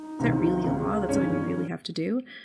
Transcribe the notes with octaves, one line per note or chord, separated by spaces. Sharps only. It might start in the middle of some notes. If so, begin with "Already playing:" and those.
Already playing: D#4
C#2 C3 D#3
C#2 C#3
G2 D#3 C#4 C#5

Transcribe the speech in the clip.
is that really a law? That's something we really have to do.